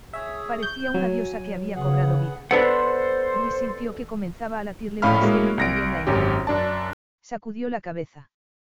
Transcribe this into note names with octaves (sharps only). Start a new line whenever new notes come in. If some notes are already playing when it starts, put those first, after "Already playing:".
G#4 C#5 E5
G6
F#3 G#5
C#3 B3 G#4 F#5
B3 D4 A4 C5 F#5
A#1 A2 C#4 F5 B5 F6
G#3 A#3 C#4 E4 F#4
C2 A#6 D7
G#1 F#2 C#4 G4
F#2 D4 D5 A5